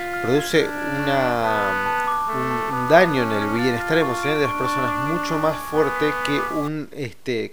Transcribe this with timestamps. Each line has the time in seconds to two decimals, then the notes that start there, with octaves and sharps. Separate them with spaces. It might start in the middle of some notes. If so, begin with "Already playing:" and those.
Already playing: F4 B6
0.14 F6
0.35 G#6
0.57 D4 G#6
0.79 G#6
0.99 C#6
1.21 C#6
1.43 B3 A5
1.65 F#6
1.86 A5
2.07 D6
2.29 A3 D6
2.51 A5
2.72 B3 D6
2.94 F#6
3.15 C#4 F6
3.37 F6
3.59 F4 A6
3.80 F6
4.02 C#6
4.23 D7
4.45 D4 C#6
4.66 C#6
4.88 D6
5.09 D6
5.31 G#5
5.52 G#6
5.74 B3 G#5
5.96 B6
6.17 B6
6.39 D6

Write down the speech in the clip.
produce una, un, daño en el bienestar emocional de las personas mucho más fuerte que, un, este,